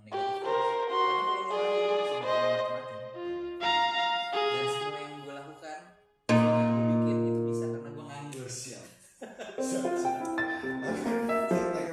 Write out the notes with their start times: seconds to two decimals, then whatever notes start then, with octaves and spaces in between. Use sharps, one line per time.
0.12 G4
0.45 A#4 C5
0.91 F#4 C6
1.50 G#4 D5
2.24 C5 D#5
3.15 F4
3.61 F5 A#5
3.97 F5
4.33 G#4
6.29 A#2 D#4
9.58 C4
9.85 F4
10.05 G5
10.20 E4
10.38 A6
10.63 C3
10.88 D2
11.05 A#3
11.29 E5
11.51 F3